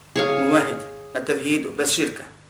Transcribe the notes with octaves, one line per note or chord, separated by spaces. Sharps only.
G#4 C#5 F5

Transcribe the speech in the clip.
muvahid, na tevhidu, bez širka.